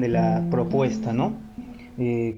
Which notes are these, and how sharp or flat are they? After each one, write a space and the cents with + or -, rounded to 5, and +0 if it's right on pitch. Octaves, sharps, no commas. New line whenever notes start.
F3 -35
A3 -10
B3 -30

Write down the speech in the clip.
de la propuesta, ¿no? Eh,